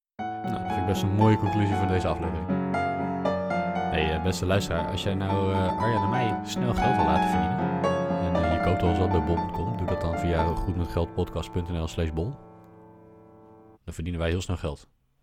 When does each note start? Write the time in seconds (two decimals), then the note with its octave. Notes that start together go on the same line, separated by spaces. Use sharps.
0.19 A2 F#5
0.44 F#3 F#5
0.65 F#5
0.70 A2 G#5
0.95 F#3
1.21 A2 A5
1.46 F3 G#5
1.72 A2 F#5
1.97 F3
2.23 F#2
2.48 C#3 F#3
2.73 F#2 F5
2.99 C#3 F#3
3.25 F#2 D5
3.50 F3 F5
3.75 F#2 F#5
4.01 F3 G#5
4.27 F2
4.53 D3 F#3
4.78 F2 A5
5.03 D3 F#3
5.28 G#2 A5
5.55 F#3 A5
5.68 A5
5.79 G#2 B5
5.97 A5
6.05 F#3
6.14 F#5
6.31 G#2
6.56 F#3
6.78 F#5
6.81 G#2 G#5
6.99 A5
7.07 F#3
7.16 G#5
7.32 F#2 F#5
7.58 C#3 F3
7.84 F#2 C#5
8.10 C#3 F3
8.35 G#2 D5
8.43 F5
8.51 D5
8.60 F3 F5
8.86 G#2 F#5
9.11 F3 A5
9.37 F2 A5
9.54 A5
9.62 D3 F3
9.87 F2 D5
10.13 D3 F5
10.17 F3
10.39 A2 A5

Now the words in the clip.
nou, dat vind ik best een mooie conclusie van deze aflevering. Hey, eh, beste luisteraar, als jij nou eh Arjan en mij snel geld wil laten verdienen... en eh, je koopt al eens wat bij bol.com, doe dat dan via goedmetgeldpodcast.nl slash bol. Dan verdienen wij heel snel geld.